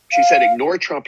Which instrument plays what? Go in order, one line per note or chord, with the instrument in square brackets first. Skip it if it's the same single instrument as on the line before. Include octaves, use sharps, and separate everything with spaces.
[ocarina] F5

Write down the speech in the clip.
She said, ignore Trump.